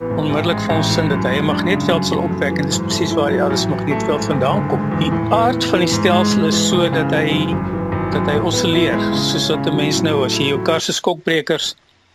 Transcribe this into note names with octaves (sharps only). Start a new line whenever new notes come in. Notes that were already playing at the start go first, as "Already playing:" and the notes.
Already playing: A1 E3 B3
G#2
A1
G#3
A1
A2
F#2
G#3
D4
C#3
F#2
A3
F#2
E3
G#2
A3
E4
F#3
A1
E3
A3
G#2
F#1
D3
G#3
E2
A2
B3
A2
E3
G#2
G#3
G#2
E3
F#1
C#3
E3
F#2
G#1
E3
G#1
F#2
A2
B3
E4
G#3
C#3
C#4
C#3
F#3
A2
A3
E4
F#3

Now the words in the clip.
onmiddellik vir ons sin dat hy 'n magneetveld sal opwek en dis presies waar die aarde se magneetveld vandaan kom. Die aard van die stelsel is so dat hy dat hy osilleer, soos wat 'n mens nou as jy jou kar se skokbrekers